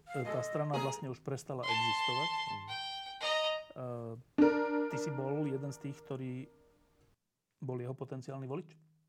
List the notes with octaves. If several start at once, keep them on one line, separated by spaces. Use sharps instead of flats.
F5
B2 G#3 A4 D#5
C#2 G#4 B4 A#5
A5 C6
G5
D#5 A#5
D4 A#4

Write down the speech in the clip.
uh, tá strana vlastne už prestala existovať. Uh-huh. Uh, ty si bol jeden z tých, ktorý bol jeho potenciálny volič?